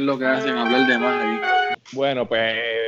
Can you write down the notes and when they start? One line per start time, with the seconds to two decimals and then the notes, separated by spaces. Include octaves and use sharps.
0.23 A3
0.65 G5
0.99 G#4
1.43 F#5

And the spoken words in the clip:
lo que hacen hablar de más allí. Bueno, pues